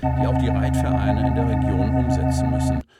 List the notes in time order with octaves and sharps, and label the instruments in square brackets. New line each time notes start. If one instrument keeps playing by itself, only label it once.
[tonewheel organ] D#2 C3 C4 D#5 F#5 A5